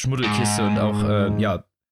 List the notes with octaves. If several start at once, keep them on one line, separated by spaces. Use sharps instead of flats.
G#2